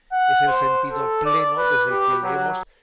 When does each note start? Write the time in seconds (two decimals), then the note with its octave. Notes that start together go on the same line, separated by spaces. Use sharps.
0.12 F#5
0.47 C5
0.91 A4
1.25 D5
1.58 B4
1.91 G4
2.23 F#3